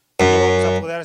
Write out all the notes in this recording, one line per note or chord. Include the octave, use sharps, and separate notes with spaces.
F#2